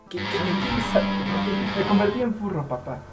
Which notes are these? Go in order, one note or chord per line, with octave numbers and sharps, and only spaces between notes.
G2
G#2
G2
G2
B2
A#2
G#2
G2
G2
G#2